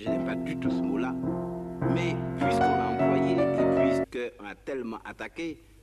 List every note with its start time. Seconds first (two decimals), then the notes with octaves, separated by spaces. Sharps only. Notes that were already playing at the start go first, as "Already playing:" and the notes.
0.06 C2 C3 F3 E5
0.65 C2 C3 F3
1.23 C2 C3 F3
1.82 C2 C3 F3
2.41 F#2 C#3 F#3 A#3 F5
2.61 F#5
2.99 F#2 C#3 F#3 A#3 E5
3.38 D5
3.58 F#2 C#3 F#3 A#3 D#5
3.77 E5